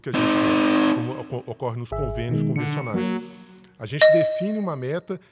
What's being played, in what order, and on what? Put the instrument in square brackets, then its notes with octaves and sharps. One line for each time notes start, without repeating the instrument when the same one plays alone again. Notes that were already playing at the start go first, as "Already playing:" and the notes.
[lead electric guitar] C4 D#4
[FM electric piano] G#1 G#4 E5
B2 D#3 G#3
[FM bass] D3 [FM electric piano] C#7
[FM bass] F#3 [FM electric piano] A#3
[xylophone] D#5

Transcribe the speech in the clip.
que a gente quer, como ocorre nos convênios convencionais. A gente define uma meta